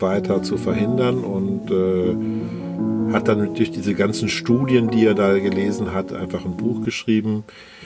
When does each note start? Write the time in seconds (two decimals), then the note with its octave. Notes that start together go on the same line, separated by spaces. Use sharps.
0.13 F#3
0.31 D4
0.51 A#2
0.70 A3
0.89 F#3
1.07 D4
1.27 A#2
1.46 A3
1.65 F3
1.84 C#4
2.03 A2
2.22 A#3
2.40 F3
2.60 C#4
2.78 A2
2.98 A#3
3.17 G#3
3.36 E3
3.55 E3
3.74 C4
3.93 G#3
4.11 E3
4.30 E3
4.50 C4
4.68 A#3
4.87 F#4
5.07 G3
5.26 C#4
5.44 A#3
5.63 F#4
5.83 G3
6.01 C#4
6.20 F3
6.39 C#4
6.58 A2